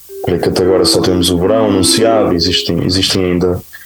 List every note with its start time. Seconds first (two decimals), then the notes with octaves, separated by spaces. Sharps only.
0.09 G4
0.62 E4
0.80 E4
0.98 C#4
1.17 C4
1.43 C4
1.57 C#4
1.71 E4
1.83 F4
1.97 G4
2.11 G#4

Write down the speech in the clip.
creio que até agora só temos o verão anunciado, existem, existem ainda